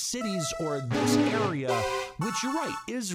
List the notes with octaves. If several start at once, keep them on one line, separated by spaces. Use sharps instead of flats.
E5
A2 C#3 B3 D4 G#4
G4 C5 F#5 B5 C6 D#7
A5 C#6 E6 F#6